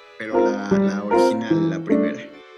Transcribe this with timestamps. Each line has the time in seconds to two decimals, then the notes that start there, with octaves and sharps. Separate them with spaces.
0.32 C4 F4 A#4
0.71 G3
1.11 C4 F4 A#4
1.50 E3
1.89 A3 D4